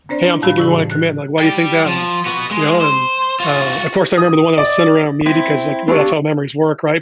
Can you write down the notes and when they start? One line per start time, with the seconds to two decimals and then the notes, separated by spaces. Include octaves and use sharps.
0.09 C4 D4 C5 D5
0.26 D4 E4
0.42 A2 G3 F#4 B5
0.58 C#3 E3 G#4
0.71 A2
0.91 F#6
1.39 D5 G5
1.86 F3
2.26 B3 F#4
2.51 G#3
2.81 C5
3.40 F4 F#4
4.18 D#6
4.58 D5
5.26 C4 E4
5.88 B3 D4 G4